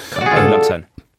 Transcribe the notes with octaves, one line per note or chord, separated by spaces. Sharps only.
D5
F#4
G#4
F4
A4